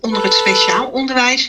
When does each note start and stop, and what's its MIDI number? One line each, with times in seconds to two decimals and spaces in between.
0.12 0.83 69
0.12 0.83 71